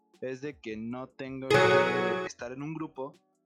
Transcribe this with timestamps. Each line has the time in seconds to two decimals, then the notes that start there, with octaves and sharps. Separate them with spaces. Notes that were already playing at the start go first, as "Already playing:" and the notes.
1.50 F#3 G#4